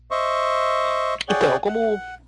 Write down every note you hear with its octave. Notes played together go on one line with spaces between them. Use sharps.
C5 D#5 E5 C#6
G#4 C#5 D5 F#5 G5
F#5